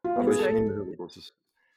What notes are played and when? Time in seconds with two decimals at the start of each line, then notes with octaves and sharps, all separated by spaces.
0.04 F4
0.16 B3
0.27 G#4
0.39 A4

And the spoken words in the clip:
Aber Jetzt ich nehme eine höhere Dosis.